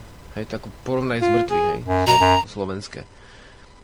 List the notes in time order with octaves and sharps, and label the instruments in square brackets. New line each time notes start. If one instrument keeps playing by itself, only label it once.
[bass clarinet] F4
G#4
F#2
[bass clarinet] B2 [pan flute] A#5
[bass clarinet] F#2